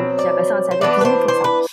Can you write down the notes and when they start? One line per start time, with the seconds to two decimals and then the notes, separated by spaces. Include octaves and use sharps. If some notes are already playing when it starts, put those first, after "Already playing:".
Already playing: B2 F#3 C4
0.19 D5
0.71 C5
0.81 E3 B3 D4 D5
1.01 B4
1.05 C5
1.28 C5
1.44 B4